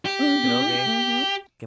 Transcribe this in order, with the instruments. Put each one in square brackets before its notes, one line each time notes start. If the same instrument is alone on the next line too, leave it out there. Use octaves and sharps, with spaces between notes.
[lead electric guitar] G4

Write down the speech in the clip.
Creo que que